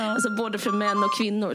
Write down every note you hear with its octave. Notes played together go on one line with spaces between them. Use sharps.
F6
D6
D6
C6